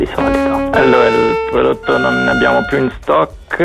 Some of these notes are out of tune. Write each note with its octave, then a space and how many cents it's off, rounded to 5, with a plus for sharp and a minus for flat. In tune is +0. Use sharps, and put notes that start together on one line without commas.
C#4 -10
A4 +25
F5 +35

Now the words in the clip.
di solito. Allora, il prodotto non ne abbiamo più in stock